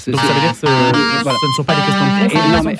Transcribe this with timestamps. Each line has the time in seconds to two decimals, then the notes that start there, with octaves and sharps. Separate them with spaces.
0.18 A#2
0.66 C3
0.94 A#3
1.30 C6
1.69 G3
2.36 A3